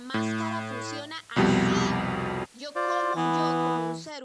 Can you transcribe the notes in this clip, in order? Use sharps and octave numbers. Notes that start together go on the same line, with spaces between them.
A2
C2 F2 B2 G3
F4 C5 D5
E3 B3